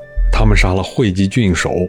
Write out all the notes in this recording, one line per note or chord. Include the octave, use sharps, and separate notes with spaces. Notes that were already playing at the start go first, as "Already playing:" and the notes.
E1
D#1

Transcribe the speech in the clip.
他们杀了会稽郡守，